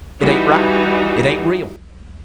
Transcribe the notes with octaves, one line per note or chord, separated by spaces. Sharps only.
E3 G3 D#4 F#4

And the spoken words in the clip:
It ain't right. It ain't real.